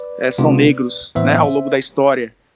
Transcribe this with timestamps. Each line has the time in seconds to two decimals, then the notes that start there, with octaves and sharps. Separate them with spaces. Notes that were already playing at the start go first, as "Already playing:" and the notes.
Already playing: B4 D5
0.38 C3 G#3 B3 D4 F4
1.15 A2 E3 B3 C5 E5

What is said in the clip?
é, são negros, né, ao longo da história,